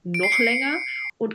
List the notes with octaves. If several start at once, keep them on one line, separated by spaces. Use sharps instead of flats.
D7
C7
C#7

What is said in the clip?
noch länger und